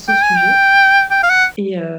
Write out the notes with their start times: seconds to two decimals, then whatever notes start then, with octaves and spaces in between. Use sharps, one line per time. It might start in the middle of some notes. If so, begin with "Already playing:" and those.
0.08 G5
0.22 G#5
0.37 G5
1.11 G5
1.23 F5
1.30 F#5